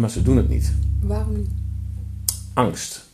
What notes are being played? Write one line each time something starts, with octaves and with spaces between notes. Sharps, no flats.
C#2 G2